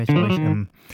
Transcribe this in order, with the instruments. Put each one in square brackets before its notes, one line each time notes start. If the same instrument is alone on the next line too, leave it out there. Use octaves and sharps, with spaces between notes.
[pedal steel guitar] D3
F3
G#3
F#3
D#3